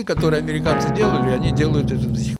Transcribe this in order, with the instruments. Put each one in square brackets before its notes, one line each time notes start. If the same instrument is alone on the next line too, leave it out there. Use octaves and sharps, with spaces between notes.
[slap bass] D#1 D#3 B3
[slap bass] C2 F3 A3 [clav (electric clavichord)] A#2 C#3 G#4
[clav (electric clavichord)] C#2 B2 F#4
[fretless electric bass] D2 A2 C3